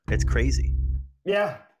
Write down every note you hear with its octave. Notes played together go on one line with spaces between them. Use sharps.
F#1 C2